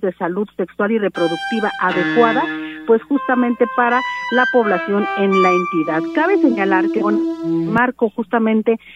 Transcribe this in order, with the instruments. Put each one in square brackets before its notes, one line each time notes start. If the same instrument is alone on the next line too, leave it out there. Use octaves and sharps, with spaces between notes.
[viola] G5
D#3
[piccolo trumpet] C5
C5
B5
G6
E4
G4
D6
[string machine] E4
E3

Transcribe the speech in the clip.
de salud sexual y reproductiva adecuada, pues justamente para la población en la entidad. Cabe señalar que bueno, marco justamente